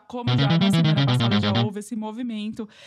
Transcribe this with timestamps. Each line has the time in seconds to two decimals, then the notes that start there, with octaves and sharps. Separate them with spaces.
0.27 B2
0.38 C#3
0.50 E3
0.61 G3
0.73 E3
0.84 D#3
0.97 C#3
1.08 B2
1.20 A#2
1.31 G#2
1.43 G#2
1.55 A#2